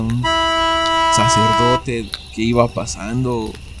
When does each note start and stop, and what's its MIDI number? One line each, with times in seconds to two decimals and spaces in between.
0.24 1.75 64
0.24 1.75 83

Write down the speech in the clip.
un sacerdote que iba pasando,